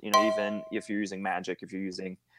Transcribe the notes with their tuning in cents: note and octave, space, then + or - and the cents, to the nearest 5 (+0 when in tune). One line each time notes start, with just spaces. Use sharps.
E5 -45 G5 -30 C6 +0